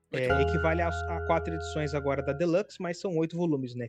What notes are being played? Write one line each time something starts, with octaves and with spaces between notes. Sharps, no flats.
E2 G#4 F5 F6 F#6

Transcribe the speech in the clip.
Oito é, volumes. Equivale a, a, quatro edições agora da Deluxe, mas são oito volumes, né?